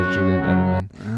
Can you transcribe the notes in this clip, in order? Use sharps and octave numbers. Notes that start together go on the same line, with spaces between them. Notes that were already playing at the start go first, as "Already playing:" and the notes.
Already playing: F#2 F#3 C#4 F#4
F#2 C#3 F#3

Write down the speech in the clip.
Julian Edelman.